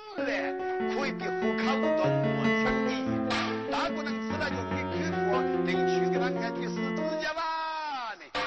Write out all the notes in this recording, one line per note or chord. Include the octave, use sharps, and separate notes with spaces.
C#4
F#4
F#4
A3
F3
F#4
A3
A3
D#4
C#3
A3
A3
C4
C4
A2
C4
A4
C#4
A3
A3
F#2
F#2
F#2
F3
F#4
C4
F3
F#4
F3
C#4
A#3
F3
A3
D#4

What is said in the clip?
来，可以比喝口的我成一样。大姑娘吃了就你客服，等去给方俺去试指甲吧呢，